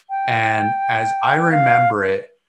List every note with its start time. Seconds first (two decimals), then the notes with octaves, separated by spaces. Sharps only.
0.10 G5
1.51 F5